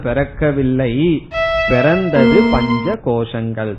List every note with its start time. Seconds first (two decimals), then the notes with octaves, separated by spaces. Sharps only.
1.33 E5
2.16 A#3 C6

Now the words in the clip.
பிறக்கவில்லை பிறந்தது பஞ்ச கோஷங்கள்